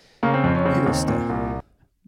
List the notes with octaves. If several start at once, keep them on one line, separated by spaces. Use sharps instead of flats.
C#3 A#3
C4
F2 C4
C#4
C#3 C4
D#2
A#2
C2